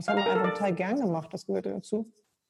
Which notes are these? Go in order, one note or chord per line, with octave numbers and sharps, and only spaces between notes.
F5
A#5
A#4
A4
D5